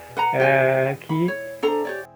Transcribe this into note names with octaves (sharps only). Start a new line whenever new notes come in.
B4 F#5 A#5
G4 G5 G#5
B5
C#5
D4 A4 A#5
G4 C#5 D5